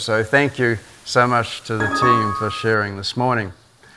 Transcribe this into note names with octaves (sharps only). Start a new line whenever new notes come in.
G#6
D#6
C#6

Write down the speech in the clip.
So thank you so much to the team for sharing this morning.